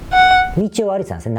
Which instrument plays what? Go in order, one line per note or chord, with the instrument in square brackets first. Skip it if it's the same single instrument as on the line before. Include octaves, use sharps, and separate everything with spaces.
[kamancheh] F#5